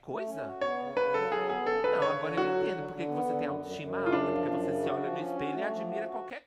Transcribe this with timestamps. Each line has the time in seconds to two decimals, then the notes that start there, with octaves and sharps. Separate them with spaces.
0.09 A3
0.27 C#4
0.44 F#4
0.61 B3 C#5
0.79 C#3
0.97 C#3 B4
1.14 F#3 A4
1.32 F#3 G#4
1.49 B3 G#4
1.66 C#3 A4
1.84 C#3 B4
2.02 D3 C#5
2.20 D3
2.37 F#3 F#4
2.54 D3
2.72 D3
2.89 D3
3.08 B3
3.25 D3
3.42 F#2
3.60 F#2
3.78 F#2
3.95 C#3
4.06 F4
4.12 F#2 D4
4.30 F3
4.47 F#2
4.65 C#3
4.83 F#4
5.00 F3
5.18 C#4
5.35 F#4
5.53 A3
5.71 F3
5.88 F#4
6.06 F#4